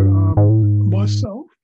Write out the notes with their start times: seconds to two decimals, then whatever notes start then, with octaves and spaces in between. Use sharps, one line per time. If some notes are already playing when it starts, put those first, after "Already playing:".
Already playing: G2
0.37 G#2
0.50 A2
0.63 G#2